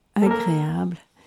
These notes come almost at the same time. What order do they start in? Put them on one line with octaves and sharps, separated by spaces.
A4 A#3 A#4